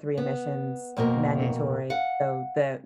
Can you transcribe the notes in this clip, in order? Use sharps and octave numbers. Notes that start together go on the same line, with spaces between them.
B3
F2 B2 A#3 A#4
F5 F#5